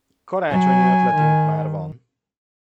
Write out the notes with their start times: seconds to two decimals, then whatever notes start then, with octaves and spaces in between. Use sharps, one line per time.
0.51 F#3 G#5
1.15 D#3